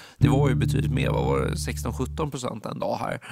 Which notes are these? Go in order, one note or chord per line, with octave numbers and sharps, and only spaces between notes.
D2 A#2 D3 D4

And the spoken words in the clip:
det var ju betydligt mer. Vad var det? 16-17% en dag här.